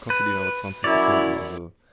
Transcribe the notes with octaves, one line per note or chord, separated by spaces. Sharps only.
B4
F#2 E4 C#5 D5